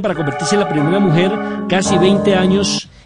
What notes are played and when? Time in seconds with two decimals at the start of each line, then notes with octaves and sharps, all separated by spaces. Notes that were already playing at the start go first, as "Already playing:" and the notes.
0.15 G#4 D5 F#5
0.77 G#3 C#4
1.57 F#3
1.85 F2 D3 D#3 G#3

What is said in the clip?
para convertirse en la primera mujer casi 20 años